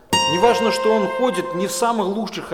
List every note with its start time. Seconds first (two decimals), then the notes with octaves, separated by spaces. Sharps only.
0.13 C5 A#5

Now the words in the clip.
не важно, что он ходит не в самых лучших